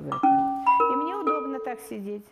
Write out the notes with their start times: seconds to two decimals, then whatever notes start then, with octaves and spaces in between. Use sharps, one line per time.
0.12 D6
0.23 C#4
0.67 B5
0.80 A#4
1.27 A4